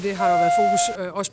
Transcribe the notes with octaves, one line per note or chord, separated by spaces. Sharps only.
F5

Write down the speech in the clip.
det har der været fokus også